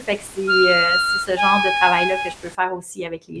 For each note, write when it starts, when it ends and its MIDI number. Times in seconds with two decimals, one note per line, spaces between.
0.48 1.22 89
1.37 2.31 80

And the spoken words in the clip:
Fait que c'est, euh, ce genre de travail-là que je peux faire aussi avec les